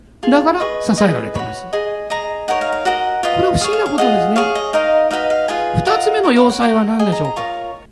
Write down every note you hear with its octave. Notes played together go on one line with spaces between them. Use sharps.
F4 G#4
G#4 B4 D#5 C#6
G#4 B4 D#5
F#4 C#5 B5
G#4 D#5
G#4 D#5 A#5
D#4 A#4 C#5 F#5
F5
F5
F#4 A#4 D#5 F#5
F4 B4 D#5
G#4 C#5 F5
F5
F5
F4 G#4 D#5 F#5
G#4 C#5 F5
D#5
D#4 A#4 D#5 F5
D#4 F#4 B4 D#5 F5
F5
F4 G#4 B4 G#5
F4 A#4 D#5 F#5
F#4 A#4 C#5
F5
F#5
F#4 A#4 D#5
G#4 D#5 G#5
A#5
A#5
F4 A#4 C#5 C#6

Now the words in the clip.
だから支えられてます。これは不思議なことですね。二つ目の要塞は何でしょうか？